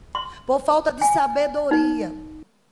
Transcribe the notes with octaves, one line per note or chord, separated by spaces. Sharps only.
C6
G#5
D#4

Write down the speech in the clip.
por falta de sabedoria,